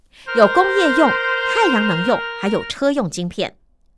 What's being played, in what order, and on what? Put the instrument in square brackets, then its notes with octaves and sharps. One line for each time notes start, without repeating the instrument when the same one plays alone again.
[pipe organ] A#4 F6 [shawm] C5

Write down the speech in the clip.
有工业用、太阳能用，还有车用晶片。